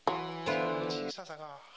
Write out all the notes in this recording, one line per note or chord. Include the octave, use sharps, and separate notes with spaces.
E3 F#3 C6
D3 B3 F4 C5 E5